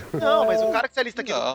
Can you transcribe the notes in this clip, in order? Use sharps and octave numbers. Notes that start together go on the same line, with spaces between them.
A3